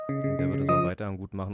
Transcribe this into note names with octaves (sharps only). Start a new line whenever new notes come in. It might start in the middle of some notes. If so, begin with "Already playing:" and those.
Already playing: D#5
C#3
C#3
C#3
C#3
F3 D#5 D#6